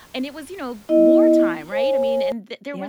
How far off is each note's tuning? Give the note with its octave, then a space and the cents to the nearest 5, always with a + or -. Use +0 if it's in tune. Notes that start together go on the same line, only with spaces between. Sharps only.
B3 +0 E4 -5 D#5 +0
C#5 -45 G#5 +0